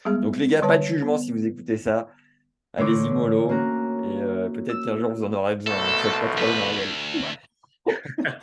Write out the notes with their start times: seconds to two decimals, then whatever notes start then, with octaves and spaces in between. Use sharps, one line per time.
0.05 G3 G#3 B3 G#4
0.62 D3 G3 B4 C#5 A5
1.02 B3
2.78 A2 D3 E3 C5 C#5 D6
3.49 A#3 C#4 F#4 A#5
4.69 E6
5.67 C2 B2 A3 A4
6.37 D#2 B4
6.76 D2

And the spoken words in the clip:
Donc les gars, pas de jugement si vous écoutez ça. Allez-y mollo. Et euh, peut-être qu'un jour vous en aurez besoin. Donc faites pas trop les marioles.